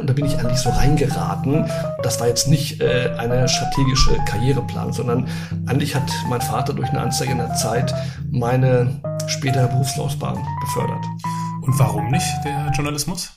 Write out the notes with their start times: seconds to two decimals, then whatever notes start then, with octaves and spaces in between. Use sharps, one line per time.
0.22 E2 C3 E3 D#5
0.45 D#5
0.66 E2 C3 E3 F#5
1.11 F#2 C#3 E3 G5
1.54 F#2 C#3 E3 E5
1.69 E5
1.84 D#5
1.98 G#2 D#3 C#5
2.43 G#2 D#3
2.86 G#2 E3 D5
3.30 G#2 E3 D#5
3.42 E5
3.53 F5
3.64 F#5
3.74 F2 B5
3.80 D3
3.85 C6
3.96 D6
4.08 A5
4.18 F2 D3 G#5
4.62 G2 E3
5.08 G2 E3
5.51 G2 E3
5.95 G2 E3 A5
6.11 A#5
6.25 A5
6.39 F2 D3 G5
6.54 F5
6.83 F2 D3 G5
7.05 G5
7.27 F2 C3 E3 G#5
7.39 G5
7.50 F5
7.61 E5
7.72 F2 C3 E3 F5
7.82 D#5
7.93 E5
8.15 E2 C#3 E3
8.60 E2 C#3 E3
9.04 G#2 D#3 D#5
9.48 G#2 D#3 F5
9.93 F#2 D3
10.36 F#2 D3 A5
10.47 A#5
10.57 B5
10.69 B5
10.80 A2 E3 A#5
11.24 A2 E3 B5
11.68 F2 C#3 E3 C6
11.82 A#5
11.98 G#5
12.12 F2 C#3 E3 F#5
12.46 G#5
12.56 F2 D3 G5
12.67 G5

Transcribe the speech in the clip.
Und da bin ich eigentlich so reingeraten. Und das war jetzt nicht äh, eine strategische Karriereplan, sondern eigentlich hat mein Vater durch eine Anzeige in der Zeit meine spätere Berufslaufbahn befördert. Und warum nicht der Journalismus?